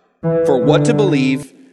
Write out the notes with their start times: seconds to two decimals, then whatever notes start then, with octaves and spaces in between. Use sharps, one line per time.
0.24 E3
0.63 D3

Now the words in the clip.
for what to believe